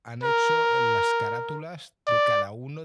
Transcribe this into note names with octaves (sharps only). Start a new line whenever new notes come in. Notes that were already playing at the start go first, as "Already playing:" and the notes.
A#4
D5